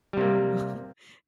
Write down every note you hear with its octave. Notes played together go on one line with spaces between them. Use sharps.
C3 G3 A#3